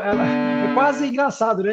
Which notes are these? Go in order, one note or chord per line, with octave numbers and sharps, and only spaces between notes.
D3 B3